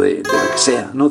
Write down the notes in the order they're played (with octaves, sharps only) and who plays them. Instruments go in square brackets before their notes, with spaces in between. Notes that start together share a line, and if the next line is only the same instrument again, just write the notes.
[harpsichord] G#4
C5
E4
F#4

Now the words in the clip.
de, de lo que sea, ¿no?